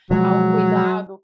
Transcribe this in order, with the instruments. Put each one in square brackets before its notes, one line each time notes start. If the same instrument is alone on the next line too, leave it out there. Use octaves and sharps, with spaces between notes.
[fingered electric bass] B2 F3 G#3 [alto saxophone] F#3